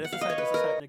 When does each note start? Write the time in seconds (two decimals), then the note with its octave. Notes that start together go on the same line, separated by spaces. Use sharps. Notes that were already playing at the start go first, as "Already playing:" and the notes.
0.05 F#5
0.12 F5
0.21 D#5
0.30 C#5
0.38 B4
0.54 A#4